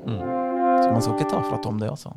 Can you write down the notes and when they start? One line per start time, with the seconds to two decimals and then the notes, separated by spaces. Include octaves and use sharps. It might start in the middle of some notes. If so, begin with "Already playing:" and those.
Already playing: D2 C3 F3
0.16 C4 F4
0.52 C4 F4
0.89 D4 G4